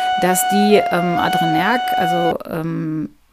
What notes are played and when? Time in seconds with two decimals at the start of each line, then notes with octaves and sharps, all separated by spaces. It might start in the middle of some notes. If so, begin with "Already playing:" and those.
Already playing: F#5
0.30 F#5
0.73 F5
1.17 F#5
1.60 F#5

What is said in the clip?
dass die ähm, Adrenerg, also ähm,